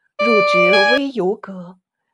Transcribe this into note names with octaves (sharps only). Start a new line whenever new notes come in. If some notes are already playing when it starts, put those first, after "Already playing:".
D5
G#5